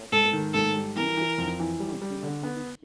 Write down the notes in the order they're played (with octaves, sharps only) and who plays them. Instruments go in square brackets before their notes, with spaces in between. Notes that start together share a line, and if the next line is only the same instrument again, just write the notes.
[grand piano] G#2 [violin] A4
[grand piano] D#3
[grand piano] G#2 [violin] A4
[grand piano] G3
[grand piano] E3 [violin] A#4
[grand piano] E3
F2
E3
G3
G3
D3
B3